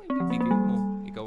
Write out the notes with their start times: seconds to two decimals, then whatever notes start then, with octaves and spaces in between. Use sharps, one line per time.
0.10 C4
0.20 F3
0.30 A#3
0.40 A#3
0.51 G3